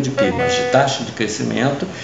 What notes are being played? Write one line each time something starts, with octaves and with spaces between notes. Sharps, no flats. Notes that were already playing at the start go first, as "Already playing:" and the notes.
C#4
B3
A#3
B3